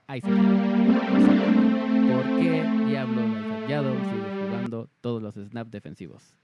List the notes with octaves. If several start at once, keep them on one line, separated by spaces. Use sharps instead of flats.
G3 A#3
A3 C4
A#3 D4
A3 C4
A3
G3